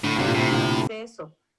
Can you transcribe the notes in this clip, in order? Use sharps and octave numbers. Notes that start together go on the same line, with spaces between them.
A2 D3
G2 C3
A#2
A2 C3
D3